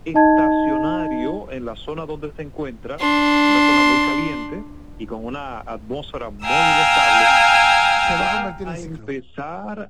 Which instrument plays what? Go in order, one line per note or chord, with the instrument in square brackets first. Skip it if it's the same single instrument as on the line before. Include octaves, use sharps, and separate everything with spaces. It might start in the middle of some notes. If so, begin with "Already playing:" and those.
[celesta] D#4 D#5 A5 G#6
[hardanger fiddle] D4 C6
[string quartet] F5 G5 G#5 A#5 D#6 E6